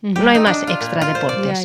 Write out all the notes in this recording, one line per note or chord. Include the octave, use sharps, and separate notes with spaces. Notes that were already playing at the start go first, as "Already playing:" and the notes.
G4
D#4
D4
F4
A#2
F4
C5
D5